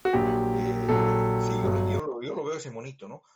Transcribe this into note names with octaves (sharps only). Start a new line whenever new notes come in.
F#4
A#1 A#2 F#3 G4
A#1 A#2 F#3 A4
G1 G2 F#3